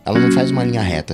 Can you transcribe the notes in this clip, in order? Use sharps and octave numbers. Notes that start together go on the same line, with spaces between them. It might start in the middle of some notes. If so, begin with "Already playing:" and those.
F#3 A#3 C#4 F#4